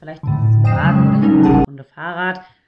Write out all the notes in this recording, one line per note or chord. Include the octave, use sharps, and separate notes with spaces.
A2 D3
F2 G5 D#6 A#6 C7 E7
C#3 F#3 G#3 C#4
C#3 G3 C#4 D#4 A#4
G1 C3 G4 G#4 F#5 A5